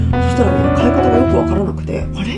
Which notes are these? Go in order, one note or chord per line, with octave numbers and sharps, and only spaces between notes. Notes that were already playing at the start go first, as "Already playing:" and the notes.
Already playing: E2 B2 A3
B3
C#4
D4
E4
F#4
E4